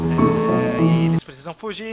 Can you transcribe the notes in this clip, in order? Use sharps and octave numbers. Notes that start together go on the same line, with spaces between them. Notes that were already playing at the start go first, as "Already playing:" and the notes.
Already playing: E2
A3 C#6
B1
E3